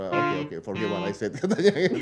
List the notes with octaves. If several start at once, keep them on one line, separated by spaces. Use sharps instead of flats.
D3 F4
F3